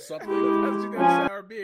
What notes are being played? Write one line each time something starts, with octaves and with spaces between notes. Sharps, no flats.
G#3 E4 G4
F3 C#4 G#5